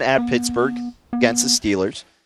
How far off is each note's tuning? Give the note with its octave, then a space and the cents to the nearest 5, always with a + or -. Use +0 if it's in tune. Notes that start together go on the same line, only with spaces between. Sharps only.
B3 -35
B3 -35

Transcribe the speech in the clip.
at Pittsburgh against the Steelers,